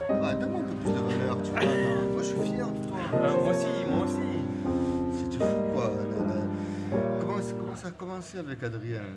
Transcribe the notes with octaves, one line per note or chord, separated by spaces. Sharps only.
C#5
G#2 G3 C4 D#5
G2 G3 A#3
C3 G3 A#3
C3 D#3 G#3
C3 F3 A#3 D#5
C#5
C5
C#5
G2 F3 C4
F2 C#3 F3 C4
G#2 G3 A#3 D#5
G2 F3 G#3
A#2 G3 A#3 C#5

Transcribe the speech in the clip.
Ouais, donne-moi un peu plus de valeur, tu vois. dans- Moi, je suis fier de toi. Euh, moi aussi, moi aussi. C'est fou, quoi. le- le- Comment, comment ça a commencé avec Adrien?